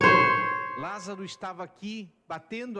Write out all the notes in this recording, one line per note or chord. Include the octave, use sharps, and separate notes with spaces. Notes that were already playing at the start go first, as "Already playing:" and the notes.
C5 C#5